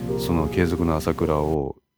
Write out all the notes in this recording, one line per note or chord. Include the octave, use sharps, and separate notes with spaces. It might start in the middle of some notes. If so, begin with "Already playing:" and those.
Already playing: C2 A#2 F3
G4 A#4
G#4
G4
A#4 C#5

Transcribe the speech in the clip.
その継続の朝倉を